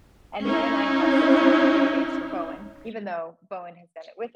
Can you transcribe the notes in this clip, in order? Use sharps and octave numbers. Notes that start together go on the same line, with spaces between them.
C#4 D#4 E4